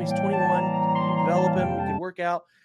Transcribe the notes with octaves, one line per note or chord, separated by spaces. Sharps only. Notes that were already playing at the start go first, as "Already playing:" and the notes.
Already playing: A2 E3 G3 A#3
G5
A5
A#5
A#5
A#5
C6
A#5
A5
F5
F2 C3 G3 A#3 G5
A5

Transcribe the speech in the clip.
He's 21. You develop him. He could work out.